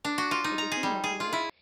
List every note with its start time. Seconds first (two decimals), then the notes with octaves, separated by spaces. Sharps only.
0.05 D4
0.18 F#4
0.31 F4
0.44 D#4
0.58 A#5
0.72 G#4
0.83 G3
1.04 G#4
1.20 F4
1.33 E4